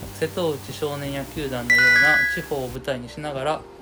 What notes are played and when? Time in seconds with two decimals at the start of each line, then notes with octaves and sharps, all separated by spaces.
1.70 B6
1.78 F#6
1.87 B6
1.96 G#6